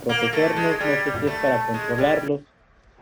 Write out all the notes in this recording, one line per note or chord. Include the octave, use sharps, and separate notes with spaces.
A#3
A3
G#3
G3
A3
G#3
G3